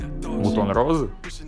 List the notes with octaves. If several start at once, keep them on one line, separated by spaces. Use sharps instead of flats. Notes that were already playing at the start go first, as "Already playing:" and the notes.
Already playing: F2 D3 F3
A3 B3